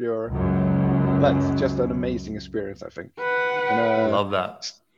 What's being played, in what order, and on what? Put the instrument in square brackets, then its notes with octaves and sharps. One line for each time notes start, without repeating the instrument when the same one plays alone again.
[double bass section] C#2 F#2
[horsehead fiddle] B4 F#5